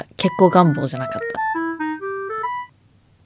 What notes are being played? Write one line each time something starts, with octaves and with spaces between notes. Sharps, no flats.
B5
D4
E5
A#4
A5
E4
D#4
G4
A4
B5